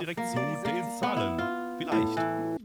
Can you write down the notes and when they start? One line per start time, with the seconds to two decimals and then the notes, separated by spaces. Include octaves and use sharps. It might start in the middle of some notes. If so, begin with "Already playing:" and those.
0.17 A#3
0.36 D5
0.65 A#3
1.03 B3
1.17 E4
1.38 F4
1.92 A2
2.17 E3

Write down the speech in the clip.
direkt zu den Zahlen. Minuten? Vielleicht. Hm. Ich